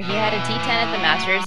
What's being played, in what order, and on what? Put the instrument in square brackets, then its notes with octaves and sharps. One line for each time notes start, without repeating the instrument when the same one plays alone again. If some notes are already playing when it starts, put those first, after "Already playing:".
Already playing: [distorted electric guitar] B2
[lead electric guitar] D#3
E3
[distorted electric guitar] A2
[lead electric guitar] F#3